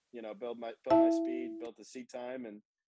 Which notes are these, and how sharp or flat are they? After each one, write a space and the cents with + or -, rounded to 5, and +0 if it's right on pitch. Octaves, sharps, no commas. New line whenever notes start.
E4 +0 E5 +25 A5 +0